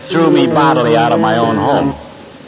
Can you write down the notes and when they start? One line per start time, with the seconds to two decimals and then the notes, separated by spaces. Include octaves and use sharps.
0.10 F#3
0.23 F3
0.37 E3
0.50 D#3
0.80 D#3
1.11 E3
1.42 D3
1.72 C#3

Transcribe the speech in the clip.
threw me bodily out of my own home.